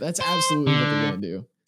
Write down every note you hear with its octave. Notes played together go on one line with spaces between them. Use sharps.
C5
D3